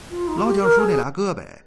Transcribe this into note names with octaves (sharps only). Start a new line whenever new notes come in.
F4
D#4
F4
G4
A#4
G#4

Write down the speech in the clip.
老蒋叔那俩胳膊